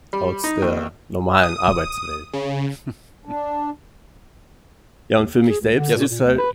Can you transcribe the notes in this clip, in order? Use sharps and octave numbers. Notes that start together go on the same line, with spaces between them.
G3
D#4
D#2
D#6
C#3
D4
D#2
A#3
G#4
C#2
D3
A#2
A#2
D2
B4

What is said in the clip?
aus der normalen Arbeitswelt. ja, und für mich selbst ja, so, ist halt.